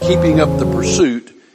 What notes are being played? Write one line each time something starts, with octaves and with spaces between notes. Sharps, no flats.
E2 C5
C#3
F#3
A4